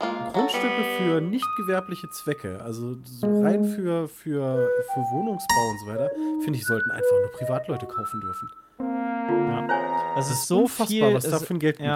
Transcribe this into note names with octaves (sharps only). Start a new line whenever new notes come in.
G#3 A#3 F4
F#3 F#4 A4
G3 B3
D#6
G#3
B4
G5
A#5
C#5
D#4
F#6
B4
D#5
F#4
E6
A#3 C4
D3 F4
E2 C5 C#5 G#5 A#5